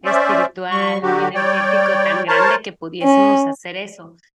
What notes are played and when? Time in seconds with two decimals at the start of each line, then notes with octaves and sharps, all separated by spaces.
0.05 C#4 C5 D5 E5
0.71 G3 C#6
1.02 D3 F#3 F#4 G4
1.35 G3 C#5 D5 G5
2.28 A#4 C5 C#5 A5
3.03 C#4